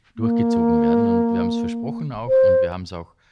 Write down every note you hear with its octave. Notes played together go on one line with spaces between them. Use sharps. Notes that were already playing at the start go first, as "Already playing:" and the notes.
A#3
C5